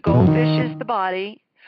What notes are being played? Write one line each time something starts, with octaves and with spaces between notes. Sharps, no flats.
E2
B2
F#2
D#3